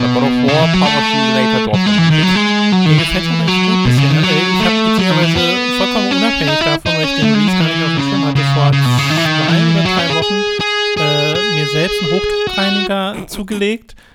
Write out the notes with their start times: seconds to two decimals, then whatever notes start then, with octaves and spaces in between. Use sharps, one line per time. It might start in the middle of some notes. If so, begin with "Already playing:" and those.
Already playing: B2
0.48 C#3
0.61 E3
0.73 F#3
0.85 A3
1.74 F#3
1.86 G#3
1.98 E3
2.10 D#3
2.23 F#3
2.36 G#3
2.73 F#3
2.86 D#3
2.98 E3
3.48 F#3
3.86 B2
3.98 C#3
4.11 D#3
4.23 F#3
4.60 A3
4.98 F#3
5.11 D#3
5.23 E3
5.36 B3
6.11 C#4
6.47 D#4
6.61 E4
6.86 D#4
7.04 C#4
7.22 A3
7.35 G#3
7.48 F#3
7.60 E3
7.97 C#3
8.35 C#3
8.72 C#3
8.86 B2
8.98 C#3
9.11 D#3
9.17 E3
9.26 D#3
9.48 E3
9.85 F#3
9.98 C#4
10.10 G#4
10.22 G#4
10.61 G#4
10.97 G#4
11.35 G#4
12.47 F#4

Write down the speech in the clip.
War God of War, Power Simulator, Dorfromantik. Mir gefällt es auch echt gut bisher. Äh, Ich habe witzigerweise vollkommen unabhängig davon, weil ich den Release gar nicht auf dem Schirm hatte, vor zwei oder drei Wochen äh, mir selbst einen Hochdruckreiniger zugelegt,